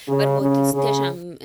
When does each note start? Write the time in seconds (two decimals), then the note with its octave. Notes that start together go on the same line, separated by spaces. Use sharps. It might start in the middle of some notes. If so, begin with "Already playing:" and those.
0.08 C#3
0.41 C#3
0.73 C#3